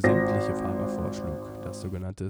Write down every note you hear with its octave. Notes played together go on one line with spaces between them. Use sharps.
G#1 F4 C5 A#6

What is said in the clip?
sämtliche Fahrer vorschlug, das sogenannte